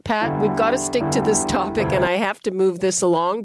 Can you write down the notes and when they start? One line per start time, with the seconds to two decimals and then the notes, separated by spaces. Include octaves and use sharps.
0.21 E2 D3 G3 E4
1.00 E2 D3 G3 E4
1.78 D2 C3 G3 C4 E4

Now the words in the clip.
Pat, we've got to stick to this topic, and I have to move this along.